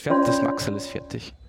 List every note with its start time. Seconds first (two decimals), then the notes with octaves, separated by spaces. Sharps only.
0.10 C#4 F4 C#5 D5 C6